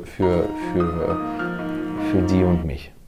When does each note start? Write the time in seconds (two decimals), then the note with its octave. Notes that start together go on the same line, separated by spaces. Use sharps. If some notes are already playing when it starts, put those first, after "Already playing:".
0.22 G#2 A#5
0.41 G#2
0.61 F3
0.80 F3 D#6
1.00 G#2
1.10 D#6
1.19 A#3
1.39 F3 F6
1.59 G#2
1.77 F3
1.98 G#2
2.17 F3
2.37 F3